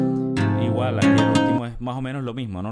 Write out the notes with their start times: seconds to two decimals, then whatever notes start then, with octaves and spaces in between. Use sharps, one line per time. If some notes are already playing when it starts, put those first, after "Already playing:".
Already playing: C3 E3 G3 C4
0.37 G#2 F3 A3
1.02 A2 F3 G#3 C#4
1.18 D#4
1.35 D#4